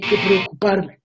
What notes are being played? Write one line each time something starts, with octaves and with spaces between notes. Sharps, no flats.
A#2
C3
A#2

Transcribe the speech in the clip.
preocuparme.